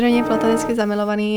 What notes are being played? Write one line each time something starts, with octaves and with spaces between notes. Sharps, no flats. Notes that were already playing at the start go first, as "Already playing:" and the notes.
A#1 D#3 D4 D#4 A4